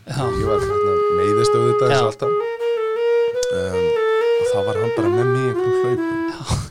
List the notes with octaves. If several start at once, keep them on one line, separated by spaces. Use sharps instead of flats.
G4
G#4
G4
G#4
G#4
A#4
A#4
A4
A#4
B4
A#4
A4
A#4
B4
A4
A#4
E4
F4
F#4
G4
F4
F#4
E4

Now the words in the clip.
Já. ég var hérna, meiðist auðvitað eins og alltaf um, og þá var hann bara með mig einhverjum hlaupum Já.